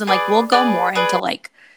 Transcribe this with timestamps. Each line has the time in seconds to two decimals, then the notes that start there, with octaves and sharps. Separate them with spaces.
0.07 G#4 B4 D5
0.52 G#4 B4 D5
0.95 G#4 B4 D5